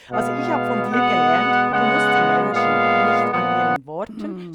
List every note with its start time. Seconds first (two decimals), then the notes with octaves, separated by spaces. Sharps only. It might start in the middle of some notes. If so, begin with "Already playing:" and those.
0.11 B2 G#3 B3 F5
0.91 B2 G#3 B3 F#5
1.71 C#3 G#3 B3 F#5
2.52 A#2 G#3 B3 F5
3.32 A#2 F3 B3 F#5